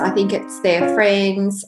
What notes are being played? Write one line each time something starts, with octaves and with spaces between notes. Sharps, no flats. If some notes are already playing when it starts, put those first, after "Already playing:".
Already playing: C4 D#4
C#4 F4